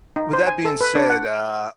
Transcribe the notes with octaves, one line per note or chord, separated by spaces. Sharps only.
D#4
C5
G#5
A4
B4
D4
F#5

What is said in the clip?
with that being said, uh,